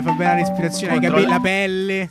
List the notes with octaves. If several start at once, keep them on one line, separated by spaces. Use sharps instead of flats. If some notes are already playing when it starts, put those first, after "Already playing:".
Already playing: B3
D4 A5
F#3 G5
F#3
D4
F#3
B3
F#3
B3
B5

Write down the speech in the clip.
fa bene la respirazione, ai Contro capelli, la- pelle,